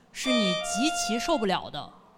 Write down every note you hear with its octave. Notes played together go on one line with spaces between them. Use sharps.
D#5 D6
F5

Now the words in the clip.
是你极其受不了的。